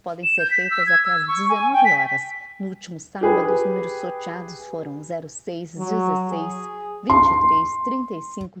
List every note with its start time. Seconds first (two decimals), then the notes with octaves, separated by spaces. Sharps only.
0.24 E7
0.39 G6
0.51 B6
0.71 E6
0.87 G#6
1.04 E6
1.28 C#6
1.50 G#5
1.73 G5
1.85 B6
3.21 G4 G#4 B4
5.79 F#3
6.30 G#4
7.10 C6